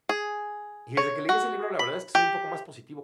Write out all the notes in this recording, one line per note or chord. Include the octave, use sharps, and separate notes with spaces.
G#4
C#5
F#4
B5
G4